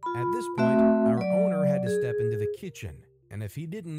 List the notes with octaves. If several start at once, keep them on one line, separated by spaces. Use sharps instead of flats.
F4 B5
A3 C4 F#4 E5
F#3 D5
G#4